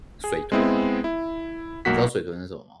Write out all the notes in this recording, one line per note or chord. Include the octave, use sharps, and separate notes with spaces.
G#4
G#3 B3 C4 E4
E4
B1 A#3 F#4 B6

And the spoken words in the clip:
水豚，你知道水豚是什么吗？